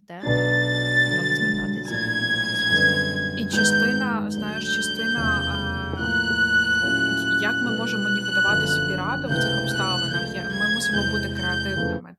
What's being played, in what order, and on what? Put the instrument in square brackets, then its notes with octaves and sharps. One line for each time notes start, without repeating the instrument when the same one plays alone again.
[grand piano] B1 B2 F#3 B3 D4 [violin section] A6
[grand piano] G2 D3 F#3
[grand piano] A#1 A2 F3 A#3 D4 [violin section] G#6
[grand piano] F#2 D3 G3 B3
[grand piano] G#2 D#3 G#3 B3 [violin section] G6
[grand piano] D2 D3 F#3 A3 [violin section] G6
[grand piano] F1 E2 C#3 F3 A3
[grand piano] A2 F3 A#3 [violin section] F#6
[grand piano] A#2 F#3 A3 C#4 E4
[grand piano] B2 G3 B3 E4 A4 [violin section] F#6
[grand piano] G1 F#2 D3 F3
[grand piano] C#2 C3 E3 A3 [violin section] G6
[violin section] F#6
[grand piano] C#2 C#3 F3 A3 [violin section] G6
[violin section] G#6
[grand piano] E2 C3 E3 G#3 [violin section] G6
[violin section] G6
[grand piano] F2 C#3 E3 A3